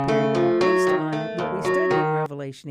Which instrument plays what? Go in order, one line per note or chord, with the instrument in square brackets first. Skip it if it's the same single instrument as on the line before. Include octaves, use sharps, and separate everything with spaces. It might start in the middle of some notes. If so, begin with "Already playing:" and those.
Already playing: [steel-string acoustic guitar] C#3
A3
F3
F#3
D#3
A3
D#2
F#3
D#3